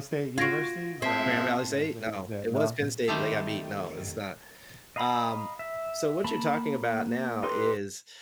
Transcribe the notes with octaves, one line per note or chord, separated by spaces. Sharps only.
F4 F#4 G#6 A#6 D7
F3 G#3 C4 E5 A5 C7
D#3 G3 A3 C4 G4 A4
D#5 F5 A#5 B5
E5
A#3 A5 B5
D#4 G4 A4 B4 C6